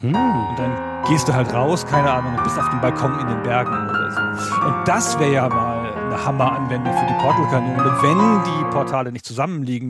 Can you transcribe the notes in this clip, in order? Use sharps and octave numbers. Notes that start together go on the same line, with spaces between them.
E2 A#5
C4
B2 B5
G#3
D#2 B5
D#2 D6
D#6
D#3
G3
D#6
G#2 E6
E6
F6
G#2 F6
E6
C#6
F3 D6
A#3
E2 C#6
G#3
C#3 C6
F3 G5
G#5
A5
A#5
A#2 B5
C#4 D#6
D6
C#6
C6
F3 B5
A#3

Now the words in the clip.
Mm. Und dann gehst du halt raus, keine Ahnung, und bist auf dem Balkon in den Bergen oder so. Und das wäre ja mal eine Hammer-Anwendung für die Portalkanone, wenn die Portale nicht zusammenliegen